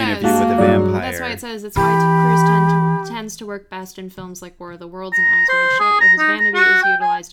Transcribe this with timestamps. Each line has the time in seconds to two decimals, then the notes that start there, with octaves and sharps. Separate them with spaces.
0.24 G#3 A#3 F#4 A5
0.58 G2 F#3 G#3 F#4 D5
1.76 E3 G4 B5
5.13 A#5
5.49 C5
5.80 G#4
6.01 A#5
6.19 D#4
6.39 A#5
6.54 F#4
6.83 G5
7.02 G#5